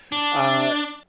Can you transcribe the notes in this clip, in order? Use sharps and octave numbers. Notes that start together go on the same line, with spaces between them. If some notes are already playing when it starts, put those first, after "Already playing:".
D4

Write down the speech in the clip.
Uh,